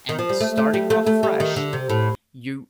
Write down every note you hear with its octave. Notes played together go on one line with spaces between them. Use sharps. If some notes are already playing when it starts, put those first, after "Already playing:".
D#3
F3
G3
A3
A3
G3
A3
A3
G3
D#3
D3
C3
A2